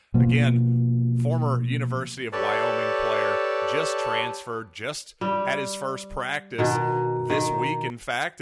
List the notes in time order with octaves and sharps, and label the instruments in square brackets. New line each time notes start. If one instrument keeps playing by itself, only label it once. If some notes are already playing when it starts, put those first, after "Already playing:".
[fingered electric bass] B2 F3 A#3
[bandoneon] G4 A4 B4 C#5 D5 A5
[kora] G3
B2 D#3
D#3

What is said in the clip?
Again, former University of Wyoming player, just transferred, just had his first practice this week, in fact.